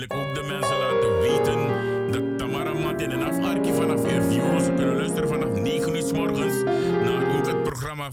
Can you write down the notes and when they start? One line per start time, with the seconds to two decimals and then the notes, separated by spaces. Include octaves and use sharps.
0.10 G3 C#5
0.50 G3
0.63 C#5
0.75 C5
0.89 G3 A#4
1.17 A#4
1.29 A#2 G#4
1.68 G3 G4
2.07 C#3
2.47 G3 E4
2.59 F4
2.71 E4
2.86 G3 E4
3.15 E4
3.26 F3 C#4
3.42 G3
3.53 G#3
3.65 A#2 A#3
4.05 F3 C#4
4.39 C#4
4.44 F3 C4
4.77 A#3
4.83 C#3 G#3
5.10 A#3
5.22 E3
5.36 C4
5.62 C#3 A#3
6.01 C#3
6.14 G#3
6.41 C3 G4
6.67 F4
6.80 F3
6.89 G#4
6.94 G4
7.15 G4
7.19 C3 G#4
7.39 A#3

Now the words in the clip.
ik ook de mensen laten weten dat Tamara Mating en Afarki vanaf Erviuro, ze kunnen luisteren vanaf 9 uur s morgens naar ook het programma